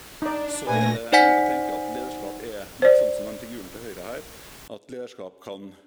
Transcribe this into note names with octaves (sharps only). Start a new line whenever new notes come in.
D4 D#4 D5
A#2 A3 B4 G#5 A#6
D#4 C5 D5 F#5 G#5 B6
C5 D5